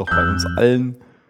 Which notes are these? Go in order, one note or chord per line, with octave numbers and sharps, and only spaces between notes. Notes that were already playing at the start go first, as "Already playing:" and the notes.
G6
F2 E6 F#6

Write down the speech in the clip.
doch bei uns allen,